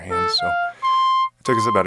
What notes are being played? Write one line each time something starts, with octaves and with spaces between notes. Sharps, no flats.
A4
F5
C6
C6